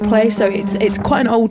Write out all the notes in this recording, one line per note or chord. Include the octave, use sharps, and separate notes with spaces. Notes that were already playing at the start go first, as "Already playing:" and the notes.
G#3
G3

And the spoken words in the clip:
place, so it's it's quite an old